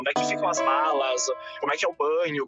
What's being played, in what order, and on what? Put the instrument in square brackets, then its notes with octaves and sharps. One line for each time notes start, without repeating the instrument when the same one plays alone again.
[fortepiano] D3 [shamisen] B3 [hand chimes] D#4 D#5 E5
[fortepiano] E4 C#5 E5 [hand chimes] D#5 C6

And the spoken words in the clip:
Onde é que ficam as malas? Como é que é o banho?